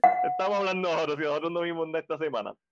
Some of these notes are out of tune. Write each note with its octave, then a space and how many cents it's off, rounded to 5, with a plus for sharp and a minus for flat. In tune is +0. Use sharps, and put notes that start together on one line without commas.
F#5 -25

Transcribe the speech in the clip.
estamos hablando nosotros, si nosotros no vimos de esta semana.